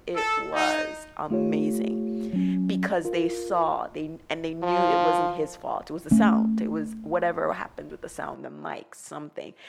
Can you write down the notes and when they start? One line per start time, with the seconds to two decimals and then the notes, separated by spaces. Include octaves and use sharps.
0.15 A4
0.53 D#4
1.31 A3 F4 G4 C#5
2.33 F#3 C#4
3.05 F4 A#4
4.63 F3
6.11 A3 C#4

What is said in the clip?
It was amazing because they saw they and they knew it wasn't his fault. It was the sound. It was whatever happened with the sound the mic something.